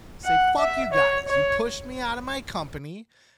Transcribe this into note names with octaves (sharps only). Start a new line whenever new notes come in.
F#5
E5
C#5
C#5